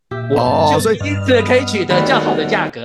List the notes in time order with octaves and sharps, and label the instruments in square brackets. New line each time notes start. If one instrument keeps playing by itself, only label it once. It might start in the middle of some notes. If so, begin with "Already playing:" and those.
[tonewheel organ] A#2 E5 [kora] G4
[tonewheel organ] G2 B2 A6
[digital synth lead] G2 [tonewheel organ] D#5 F6
[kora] B3
[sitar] D#2 [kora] G3 B3 B4 [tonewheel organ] A3 F#4 [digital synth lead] F#5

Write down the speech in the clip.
哦，我就因此可以取得较好的价格。